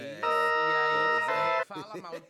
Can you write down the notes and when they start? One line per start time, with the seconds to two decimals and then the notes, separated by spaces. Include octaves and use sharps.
0.23 A#4 D#5 A#5 E6
1.28 B4 C5 E5 A5